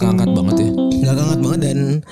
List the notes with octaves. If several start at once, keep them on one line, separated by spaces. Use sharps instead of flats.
F#3
C4
E4
C4
C3
E4